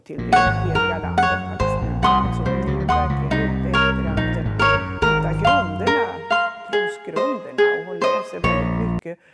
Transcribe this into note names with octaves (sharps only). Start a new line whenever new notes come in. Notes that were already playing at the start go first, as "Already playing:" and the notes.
A#1 A#2
C#5 F#5
G#1 G#2
F#2 A#4
F2
C#5 F#5
F#2
G#1 G#2 C5
A#1 A#2
C2 C3 F#5 C6 D#6
A#1 A#2
C2 C3 C5
C#2 C#3
F3
D#2 D#3 F#5 C6 D#6
C#2 C#3
C2 C3 D#4
A#4 C#5
G#2
A#1 A#2 D#4
G#1 G#2
A#4 C#5
F#2
G#1 G#2 A#4
F#2 F5 C6
A#4
F5 C6
G#4
C5 D#5
G#4
C5 D#5
A#1 A#2 C#5